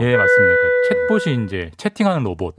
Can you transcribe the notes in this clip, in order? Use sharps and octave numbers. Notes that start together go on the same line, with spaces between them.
B4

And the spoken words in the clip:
예, 맞습니다. 그러니까 챗봇이 이제 채팅하는 로봇.